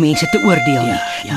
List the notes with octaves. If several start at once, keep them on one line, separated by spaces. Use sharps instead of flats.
F5